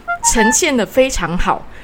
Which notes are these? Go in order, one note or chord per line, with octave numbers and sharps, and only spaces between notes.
F5
A#5
A5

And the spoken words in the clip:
呈现的非常好，